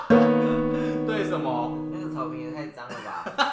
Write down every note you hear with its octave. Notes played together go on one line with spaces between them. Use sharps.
D#3 A#3 B3 C#5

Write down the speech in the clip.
对什么？那个草坪也太脏了吧？